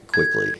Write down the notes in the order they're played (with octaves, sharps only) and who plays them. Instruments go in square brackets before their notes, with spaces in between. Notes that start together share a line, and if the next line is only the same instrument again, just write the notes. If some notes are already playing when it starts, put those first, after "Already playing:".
[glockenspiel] G#6